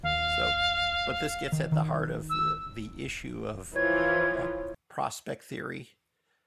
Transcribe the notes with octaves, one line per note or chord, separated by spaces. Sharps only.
D#2 F5
D#3
D#3
E6
E3 F3 F4 C#5 G#6